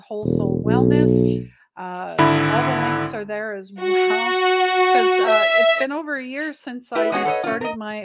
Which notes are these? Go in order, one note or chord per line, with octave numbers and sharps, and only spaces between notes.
E1
B1
G#1 D3 E4 B5
F#4
E5
E4 G4 B4 E5
G#3 B3 C#4 F#4 G#4
A4 B4 C#5 D#5
C#4 F4
A#4 D#5